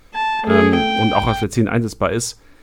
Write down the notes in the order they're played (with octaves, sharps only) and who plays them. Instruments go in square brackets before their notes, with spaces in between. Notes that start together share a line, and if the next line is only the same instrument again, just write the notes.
[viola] A5
A3 G#4
G5